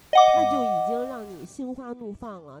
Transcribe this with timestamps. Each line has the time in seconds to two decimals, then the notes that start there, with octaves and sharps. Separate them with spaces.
0.13 D#5 F#5 D6